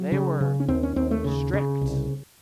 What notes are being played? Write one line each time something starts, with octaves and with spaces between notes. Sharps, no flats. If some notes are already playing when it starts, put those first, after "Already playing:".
Already playing: F#3
C#3
C#3
C#4
D#2 C4
C#4
D#2 C4
A3
C#3
C#3
C2